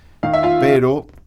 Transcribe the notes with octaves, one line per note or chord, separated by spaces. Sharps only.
D#3 F5
E5
F4 F5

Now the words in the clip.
pero